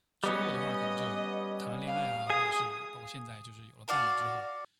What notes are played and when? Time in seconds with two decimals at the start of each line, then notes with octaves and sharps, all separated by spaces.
0.24 G3 B3 C#4 D#5
1.87 F5
2.30 G#4 D#6
3.88 F#4 D5 F5 A5